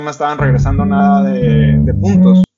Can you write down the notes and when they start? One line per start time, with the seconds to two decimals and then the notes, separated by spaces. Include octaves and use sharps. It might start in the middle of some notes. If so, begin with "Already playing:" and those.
0.40 C#2
0.59 G1
0.78 G3
1.42 D2
1.83 G2
2.14 F#3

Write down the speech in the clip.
me estaban regresando nada de, de puntos.